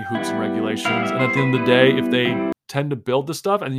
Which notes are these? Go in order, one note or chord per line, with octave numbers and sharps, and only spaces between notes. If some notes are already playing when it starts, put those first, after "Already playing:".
Already playing: G5
G3 B3 E4
G3 B3 E4 F5
E5
C5
B4
G3 B3 E4 B4
G3 C4 E4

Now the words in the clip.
hoops and regulations. And at the end of the day, if they tend to build the stuff and